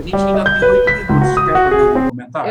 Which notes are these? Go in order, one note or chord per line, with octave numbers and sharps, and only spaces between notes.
G3
D#5
G6
B4
B6
C#2
F#4
D#6
F#4
G#4
C4